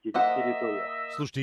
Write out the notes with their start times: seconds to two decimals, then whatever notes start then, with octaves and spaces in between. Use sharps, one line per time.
0.14 A#3 C5 D#5 E5 F#5 E6